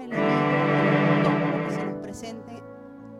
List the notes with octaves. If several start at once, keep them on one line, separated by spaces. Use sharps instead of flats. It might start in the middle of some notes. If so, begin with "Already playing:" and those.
D3 E3 G3